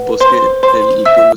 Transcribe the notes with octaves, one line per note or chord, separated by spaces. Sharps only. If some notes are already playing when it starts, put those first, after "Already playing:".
Already playing: B4 F#5
C5 C6
C5 C6
E5 E6